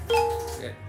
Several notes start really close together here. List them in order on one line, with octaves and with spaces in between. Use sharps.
A#4 A5 G#5